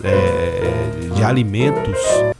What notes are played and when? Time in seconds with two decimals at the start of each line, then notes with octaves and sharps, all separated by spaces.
0.06 C5
0.13 A#2 G3 B4
0.62 A2 F3 A#4
1.11 A#2 G3
1.60 C3 E3 G3 A4
1.77 A#4
1.93 C5
2.04 D#5
2.10 A2 F#3 D5